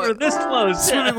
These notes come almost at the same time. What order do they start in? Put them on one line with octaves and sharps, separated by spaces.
F4 D4 G4 E4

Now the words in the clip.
We're this close. Swimming yeah.